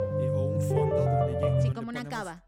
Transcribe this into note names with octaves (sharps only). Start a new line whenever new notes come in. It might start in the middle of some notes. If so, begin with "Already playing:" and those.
Already playing: G2 C5
D3
G2
D3
G4
F2 A4
D5
C3
F5
F2 D5
C3 D5